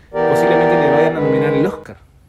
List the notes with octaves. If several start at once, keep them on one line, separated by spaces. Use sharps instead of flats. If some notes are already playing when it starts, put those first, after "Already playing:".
E3 B3 G4 A#4 D5
D#3 G#3 B4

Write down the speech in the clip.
posiblemente le vayan a nominar el Oscar.